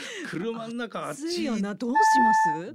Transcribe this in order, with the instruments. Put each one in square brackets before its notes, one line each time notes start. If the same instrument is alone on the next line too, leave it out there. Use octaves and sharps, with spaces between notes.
[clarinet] A5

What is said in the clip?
車の中暑いよな。どうします？